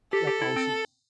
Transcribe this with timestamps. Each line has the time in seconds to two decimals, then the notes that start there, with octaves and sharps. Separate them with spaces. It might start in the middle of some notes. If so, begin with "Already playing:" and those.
0.13 G4 A4
0.27 G4
0.42 E4
0.56 C4